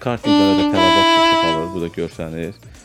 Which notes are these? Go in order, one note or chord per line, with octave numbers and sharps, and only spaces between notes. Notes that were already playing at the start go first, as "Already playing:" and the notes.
D4
E4